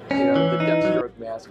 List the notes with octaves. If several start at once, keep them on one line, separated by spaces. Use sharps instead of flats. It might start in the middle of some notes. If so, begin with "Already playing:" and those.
C#4
E3
D#4
F#3